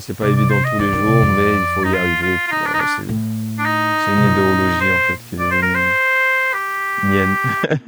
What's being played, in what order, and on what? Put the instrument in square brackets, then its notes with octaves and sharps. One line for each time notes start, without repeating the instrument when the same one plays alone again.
[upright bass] C3 [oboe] D5
[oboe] D5
C5
D#5
[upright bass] D#3 [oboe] D5
[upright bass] D#3
C3
F2
[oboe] D#4
F4
F4
F4
D#4
D4
D#4
D4
[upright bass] A2
[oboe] D4
D#4
[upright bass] C3
A#2
[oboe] C5
D5
C5
A#4
C5
G4